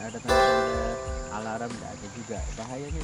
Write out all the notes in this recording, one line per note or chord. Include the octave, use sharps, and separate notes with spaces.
E4 G4 B4 C5 A5